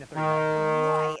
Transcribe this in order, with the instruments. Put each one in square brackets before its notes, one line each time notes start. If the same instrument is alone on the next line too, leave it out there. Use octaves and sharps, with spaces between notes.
[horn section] D#3